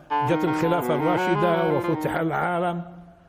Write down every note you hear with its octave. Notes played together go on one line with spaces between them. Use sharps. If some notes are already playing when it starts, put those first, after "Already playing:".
D3
D#3
D#3
D3
B2
D#3
F#3
G#3
F#3
F3
F3
D#3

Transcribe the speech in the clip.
جت الخلافة الراشدة وفتح العالم